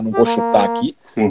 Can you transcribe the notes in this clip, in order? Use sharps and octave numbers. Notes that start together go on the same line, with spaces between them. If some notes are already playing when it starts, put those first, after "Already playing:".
G4
A#3
A#3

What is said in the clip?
Não vou chutar aqui, Sim.